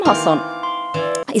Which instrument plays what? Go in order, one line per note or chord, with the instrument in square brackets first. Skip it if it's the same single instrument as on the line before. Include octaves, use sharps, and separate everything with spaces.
[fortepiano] D#3 E3 C4 [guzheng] F4 [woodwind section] D6
[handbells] C6
[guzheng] E3 [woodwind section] D5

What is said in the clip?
Hassan, i